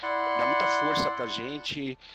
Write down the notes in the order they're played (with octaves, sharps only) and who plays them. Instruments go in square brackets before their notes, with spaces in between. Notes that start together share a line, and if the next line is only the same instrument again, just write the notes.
[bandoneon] E4 D5 F#5 C6 F#6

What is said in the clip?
dá muita força pra gente